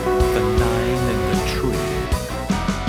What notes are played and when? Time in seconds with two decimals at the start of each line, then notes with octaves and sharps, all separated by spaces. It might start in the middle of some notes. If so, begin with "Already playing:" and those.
0.06 G#1 F#4
0.29 G#1
0.53 G#1
0.76 G#1
0.99 F#2
1.22 G#1
1.45 G#1
1.68 D3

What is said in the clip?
the nine in the tree,